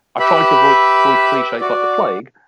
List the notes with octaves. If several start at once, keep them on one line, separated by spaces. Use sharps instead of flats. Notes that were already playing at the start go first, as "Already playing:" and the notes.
G4 B4 E5 B5
F#4 D5